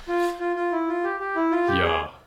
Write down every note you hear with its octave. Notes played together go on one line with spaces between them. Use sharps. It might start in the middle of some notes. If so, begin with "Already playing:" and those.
F4
F4
F4
E4
F4
G4
G4
E4
F4
G4
G#4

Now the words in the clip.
Ja.